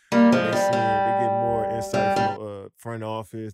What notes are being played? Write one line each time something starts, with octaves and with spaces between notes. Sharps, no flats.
G3 A#3
F3 G#3
G3
G3
G3
G3